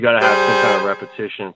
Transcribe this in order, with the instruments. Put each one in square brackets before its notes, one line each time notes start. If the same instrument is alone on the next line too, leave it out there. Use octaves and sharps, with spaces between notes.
[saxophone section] G3 G#4 C5